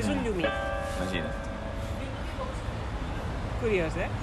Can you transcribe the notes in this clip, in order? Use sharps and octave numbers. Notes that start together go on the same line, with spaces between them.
C#5 D5 E5 G5 D6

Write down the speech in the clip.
És un llumí. Imagina't curiós, eh?